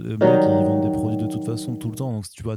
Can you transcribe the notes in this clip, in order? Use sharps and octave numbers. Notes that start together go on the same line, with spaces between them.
D#3 F#3 G3 D#4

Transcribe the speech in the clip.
euh, mec, ils vendent des produits de toute façon tout le temps, donc tu vas,